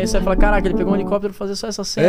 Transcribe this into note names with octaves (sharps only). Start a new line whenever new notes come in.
A3
F#3
D4
G2
A3
F#3